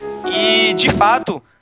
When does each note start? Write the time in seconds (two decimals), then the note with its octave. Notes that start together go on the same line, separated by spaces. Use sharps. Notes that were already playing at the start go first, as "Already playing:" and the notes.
Already playing: C#2 G#4
0.24 G#2 F#4
0.33 E4
0.42 F#4
0.60 F#3
0.96 A2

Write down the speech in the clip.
E, de fato,